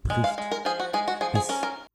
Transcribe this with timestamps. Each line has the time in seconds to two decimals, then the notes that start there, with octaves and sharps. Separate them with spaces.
0.10 G#3
0.24 F5
0.38 G#3
0.51 A#4
0.65 F3 G#4
0.79 F#4
0.93 G#3 G#4
1.08 F#4
1.21 F3 G#4
1.35 G#4
1.49 C#4 A#4
1.63 A#4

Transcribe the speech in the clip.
bricht, es